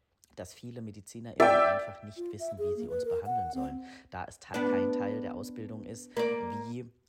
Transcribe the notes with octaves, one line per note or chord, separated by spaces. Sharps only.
D5 E5 G5
F4
E5
G#4
A#3
B4
A#4
F#5
C4
B3 D4
A#3 D5